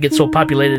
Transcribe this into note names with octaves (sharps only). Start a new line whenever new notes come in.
D#4